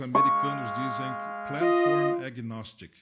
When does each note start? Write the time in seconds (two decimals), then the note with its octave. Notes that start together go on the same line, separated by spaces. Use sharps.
0.15 G#3 F5 C#6
1.61 F4 D#5